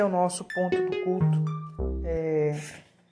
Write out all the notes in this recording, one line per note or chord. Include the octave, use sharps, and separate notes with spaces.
A6
F#4
G#4
D#3
D6
C2